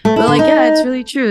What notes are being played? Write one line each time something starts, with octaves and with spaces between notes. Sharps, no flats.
A3
E4
D3
D#4